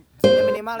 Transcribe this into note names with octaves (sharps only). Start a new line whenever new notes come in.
C5